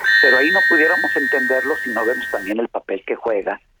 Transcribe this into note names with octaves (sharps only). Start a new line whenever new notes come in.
G6 A6 A#6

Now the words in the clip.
Pero ahí no pudiéramos entenderlo si no vemos también el papel que juega